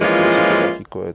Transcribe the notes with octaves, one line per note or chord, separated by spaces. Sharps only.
E3 F3 G#3 A#3 C#4 F4